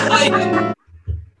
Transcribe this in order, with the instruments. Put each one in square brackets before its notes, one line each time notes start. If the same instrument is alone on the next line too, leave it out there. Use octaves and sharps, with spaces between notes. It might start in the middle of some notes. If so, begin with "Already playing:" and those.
Already playing: [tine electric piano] A2 F3 G#3 C#4
[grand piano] F#4
F4
E4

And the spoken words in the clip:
Ayun!